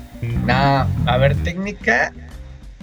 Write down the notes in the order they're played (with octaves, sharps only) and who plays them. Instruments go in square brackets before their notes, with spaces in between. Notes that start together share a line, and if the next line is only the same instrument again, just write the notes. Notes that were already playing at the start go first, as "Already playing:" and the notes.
[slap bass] A#2
B1
B1
C#4
F#1
D#1
B1
F#1
D#2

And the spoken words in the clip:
Nah, a ver, técnica.